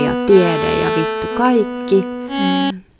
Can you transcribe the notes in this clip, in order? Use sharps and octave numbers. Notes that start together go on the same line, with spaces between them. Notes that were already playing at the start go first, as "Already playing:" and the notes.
Already playing: B3
A3
B3
C#4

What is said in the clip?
ja tiede ja vittu kaikki. Mm.